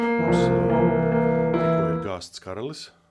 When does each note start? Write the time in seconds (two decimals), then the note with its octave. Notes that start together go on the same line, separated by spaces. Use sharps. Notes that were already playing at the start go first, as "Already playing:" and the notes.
Already playing: A#3
0.18 E3
0.27 C2 F3
0.70 E3 A#3
0.79 F3
0.88 E3
1.12 A#3
1.54 E3 E4